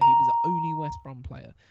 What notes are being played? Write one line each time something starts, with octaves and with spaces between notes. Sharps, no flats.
A#5